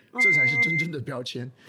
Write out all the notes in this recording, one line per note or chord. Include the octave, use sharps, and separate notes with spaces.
C7